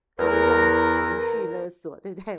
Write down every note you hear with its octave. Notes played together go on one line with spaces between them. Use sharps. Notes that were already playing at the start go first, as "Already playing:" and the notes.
E2 A#4